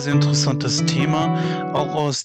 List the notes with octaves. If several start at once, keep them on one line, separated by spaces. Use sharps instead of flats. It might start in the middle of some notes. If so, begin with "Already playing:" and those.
Already playing: B3
D3 D4
E3 E4
F#3 F#4
E3 E4
F#3 F#4
F#3 F#4